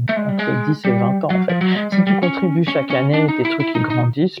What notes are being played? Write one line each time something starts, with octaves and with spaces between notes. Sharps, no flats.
A3
G#3
G3
G#3
G3
F#3
F3
F#3
G#3
G3
G3
C#4
C#4
C#4
D4
D#4
E4
E4
D#4
D#4